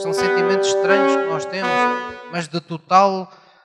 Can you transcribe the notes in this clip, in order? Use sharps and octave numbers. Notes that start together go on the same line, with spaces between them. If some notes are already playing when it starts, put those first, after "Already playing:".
Already playing: G3
B3
C#4
F#3 B3
D3